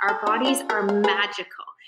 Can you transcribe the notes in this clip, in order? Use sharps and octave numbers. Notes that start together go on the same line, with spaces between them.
A4
D#4 F#4
C#4 D#4 F4
A#4
F5
A3 G#4 B4